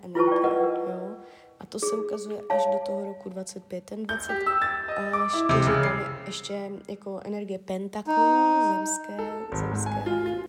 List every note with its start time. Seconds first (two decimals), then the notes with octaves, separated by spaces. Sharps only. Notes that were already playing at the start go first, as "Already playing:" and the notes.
0.15 E4 F4 B4 C5 A5 C#6
0.27 D5 G5
0.44 A#4 B4 D#5 F#5
0.63 A#4
1.83 G#4
2.50 C#5 F5 A5
4.09 G6
4.29 G4
4.46 E6
4.62 A6
4.88 D#5
5.13 D6
5.33 E4
5.49 C3
5.67 C#3
5.83 C7
8.07 D#4
9.19 A4
9.52 G#1
9.71 G#2
9.86 G#5
10.06 F4
10.26 F4